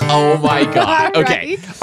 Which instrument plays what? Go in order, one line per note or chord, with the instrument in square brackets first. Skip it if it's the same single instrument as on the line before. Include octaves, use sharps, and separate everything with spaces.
[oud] D3 G3
D3 D#3
G4